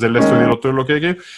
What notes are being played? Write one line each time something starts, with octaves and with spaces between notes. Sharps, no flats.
D#3 G#3 C#4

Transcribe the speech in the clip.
del esto y del otro y lo que hay.